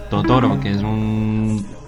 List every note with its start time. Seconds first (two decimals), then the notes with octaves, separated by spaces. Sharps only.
0.16 D#3
0.24 E4
0.33 C#4
0.41 C4
0.50 C#3